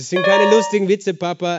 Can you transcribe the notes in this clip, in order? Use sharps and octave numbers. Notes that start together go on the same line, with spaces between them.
C#5
D5
A#5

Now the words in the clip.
es sind keine lustigen Witze, Papa.